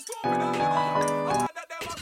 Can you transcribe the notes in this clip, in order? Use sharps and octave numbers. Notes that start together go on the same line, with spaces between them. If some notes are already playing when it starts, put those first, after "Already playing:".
C3 F3 B3 D4 G#5
D#3 B3 D4 G#5
B5
D#3 G#3 B3 D4 B5
B2 G3 G#5